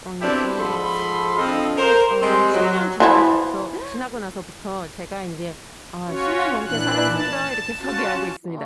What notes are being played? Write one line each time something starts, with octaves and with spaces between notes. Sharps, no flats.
B2 C4 D4 E4 G4 A4
G#2 F3 A4 B5 C6
F3 C4 A4 D#5 F5
A#4 C5
G3 G#3 C4 C6
F#3
E3 F3 E4
C#4 F4 F#4 C#5
A#2 E3 D4 E4 F#6
A5
C#4 F4 F#4 A5